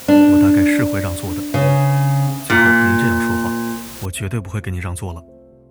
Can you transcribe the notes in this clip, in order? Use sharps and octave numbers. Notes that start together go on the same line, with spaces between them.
D4
C#3
A#2